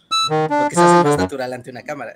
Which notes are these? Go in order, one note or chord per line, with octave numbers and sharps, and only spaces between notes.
E6
D#3
D4
F3
D3
F#2